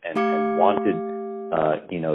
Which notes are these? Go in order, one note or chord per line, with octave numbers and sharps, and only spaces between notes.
A3 G4 F5 D6 G#6 C#7